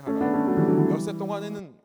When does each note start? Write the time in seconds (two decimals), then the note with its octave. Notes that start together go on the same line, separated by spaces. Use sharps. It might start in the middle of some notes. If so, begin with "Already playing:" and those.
0.07 A3 C#4
0.21 B3 D4
0.33 A3 C#4
0.47 F#3 A3
0.57 E3 G3
0.67 D3 F#3
0.78 E3 G3